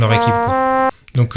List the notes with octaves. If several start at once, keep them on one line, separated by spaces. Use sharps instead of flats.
A#3
C4